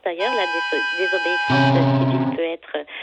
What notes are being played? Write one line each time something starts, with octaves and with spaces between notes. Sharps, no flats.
G#5 B5 G6
C3 C#4